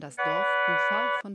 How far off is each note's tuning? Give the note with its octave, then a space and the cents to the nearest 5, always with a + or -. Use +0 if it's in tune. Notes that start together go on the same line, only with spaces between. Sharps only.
B4 +0 D5 -40 F#5 +0